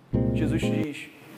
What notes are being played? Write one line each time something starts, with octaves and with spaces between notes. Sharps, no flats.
C2 A#2 G#3 C4
A#2 G#3 C4